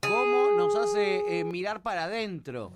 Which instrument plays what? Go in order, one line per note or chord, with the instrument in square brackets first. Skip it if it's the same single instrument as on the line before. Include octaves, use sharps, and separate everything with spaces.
[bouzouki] G#4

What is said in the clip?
¿Cómo nos hace eh, mirar para adentro?